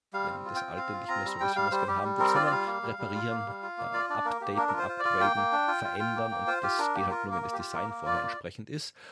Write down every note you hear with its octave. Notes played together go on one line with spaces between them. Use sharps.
G3 F5
C4
F4
G5
C4
C4 F5
F4
C4 A#5
G3
G3 G5
G3 F5
G3 C5
G3 G4
G3
C4 A#4
F4 D5
D5
G3 F5
A#3
G3
G3
F4
A#3
G3
F4
A#3
F4 D5
D4 D5
A#3 A#4
A#3 G4
D4 A#4
F4 A#4
C5
F4
D5
F4
A#3 G5
A#3
D4
F4
F4
F4
A#3
A#3
F4 C5
F4 G4
D4 A#4
A#3 G4
F4 A#4
A#3
A#4
A#3
G4
F4
A#3 A#4
A#3
F4 D5
A#3